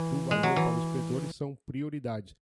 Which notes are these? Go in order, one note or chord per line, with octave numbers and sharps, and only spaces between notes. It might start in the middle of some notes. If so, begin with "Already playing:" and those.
Already playing: E3
G#3
F#3
E3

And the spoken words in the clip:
do valor para os credores são prioridades.